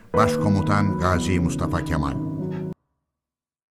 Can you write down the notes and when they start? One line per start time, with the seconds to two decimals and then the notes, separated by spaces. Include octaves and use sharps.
0.14 D#2 B4
0.38 D#3
0.63 D#2
0.89 F#3
1.14 E2
1.39 C#3
1.64 D#3
1.89 F#2
2.15 G#1
2.39 F#3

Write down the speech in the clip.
Başkomutan Gazi Mustafa Kemal